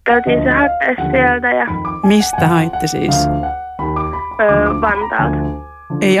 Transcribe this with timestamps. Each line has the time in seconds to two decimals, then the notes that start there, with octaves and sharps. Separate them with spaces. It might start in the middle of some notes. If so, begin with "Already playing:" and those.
0.10 F#5
0.27 D2 D3 F3 D#5
0.45 D#5
0.63 F5
0.98 D#2 D3 F3 F#5
1.67 F2 D#3 B5
1.85 D6
2.03 G#5
2.20 F#5
2.33 G#5
2.38 F2 F3 F#5
2.73 F#5
3.08 D2 D3 F3 F5
3.43 F#5
3.79 D#2 D#3 B5
3.96 D6
4.13 B5
4.31 B5
4.49 D2 D3 F3 D6
4.66 D6
4.83 B5
4.95 B5
5.01 A#5
5.19 D2 D3 F3 G#5
5.90 D3 F3